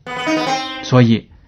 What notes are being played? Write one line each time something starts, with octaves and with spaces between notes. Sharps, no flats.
B3
B3
D#4
B3
C4